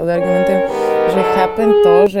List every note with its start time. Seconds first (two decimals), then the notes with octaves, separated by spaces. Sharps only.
0.16 C4 C#4 A#4 C#5
0.67 D#3 G#3 B3 G4 A#4
1.11 G#2 D3 F#3 A4
1.59 G#4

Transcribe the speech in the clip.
odargumentujem, že chápem to, že